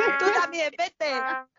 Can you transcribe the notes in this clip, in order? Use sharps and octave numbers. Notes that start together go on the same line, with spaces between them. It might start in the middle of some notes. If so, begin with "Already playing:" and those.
Already playing: C#4
C4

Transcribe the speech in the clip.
tú también, vete.